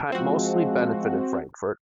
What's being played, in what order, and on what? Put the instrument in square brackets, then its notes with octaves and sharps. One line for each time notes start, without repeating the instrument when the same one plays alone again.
[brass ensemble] F3 G#3 [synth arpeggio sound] C4 F#4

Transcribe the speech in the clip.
mostly benefited Frankfurt.